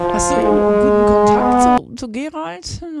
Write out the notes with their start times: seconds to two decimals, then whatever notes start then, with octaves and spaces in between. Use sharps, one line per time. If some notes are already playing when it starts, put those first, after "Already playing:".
Already playing: F3
0.42 G#3
1.38 B3